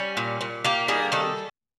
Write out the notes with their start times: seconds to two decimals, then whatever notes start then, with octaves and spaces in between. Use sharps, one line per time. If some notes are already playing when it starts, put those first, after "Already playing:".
Already playing: G3 C#4
0.17 A#2
0.41 A#2
0.64 A#3 G4
0.88 G3 G#4
1.12 D#3 A4